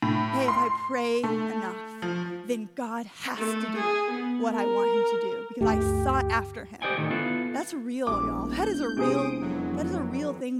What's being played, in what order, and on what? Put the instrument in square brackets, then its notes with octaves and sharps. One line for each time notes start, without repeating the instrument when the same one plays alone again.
[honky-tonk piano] A2
C6
A3
F3
[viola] A3
G#4
B3
A#4
[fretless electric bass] D2 G2 A3 [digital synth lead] G4
[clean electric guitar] G4 C5 D5 D#5 G5 G#5
A2 D3 D#3 A3
B3 E4 F4 A4
[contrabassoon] E1 [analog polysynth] A#1 [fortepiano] D6
[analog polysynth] G6
[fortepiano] C3 G#4 C5 [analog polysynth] D#6 D7
[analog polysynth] F2 E3 F#3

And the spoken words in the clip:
Hey, if I pray enough, then God has to do what I want him to do because I sought after him. That's real, y'all. That is a real that is a real thing